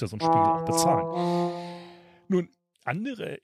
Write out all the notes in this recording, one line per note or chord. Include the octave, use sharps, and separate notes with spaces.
E3
E3
F3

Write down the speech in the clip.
ja so einen Spiegel auch bezahlen. Nun, andere